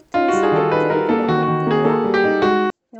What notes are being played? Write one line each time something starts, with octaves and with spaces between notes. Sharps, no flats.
D#4 F4
G3 F#4
G#4
D#3 A4
D#4 B4
G3 A#4
A#3 A4
D#3 F#4
F#4
D#3
A#3 G#4
A#3 A4
G3
G4
D#4
G#3 F#4